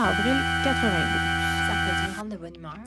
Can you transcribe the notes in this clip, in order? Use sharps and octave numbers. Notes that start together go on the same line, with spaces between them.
E2 F#5 G5